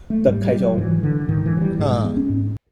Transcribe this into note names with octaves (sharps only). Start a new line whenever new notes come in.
A3
G#2 G3
G3
F#3
F3
G#2 E3
D3
G#2 D#3
E3
F#3
G3
G#2 G#3
B3
C#4
G#2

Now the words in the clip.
的开销吗？嗯，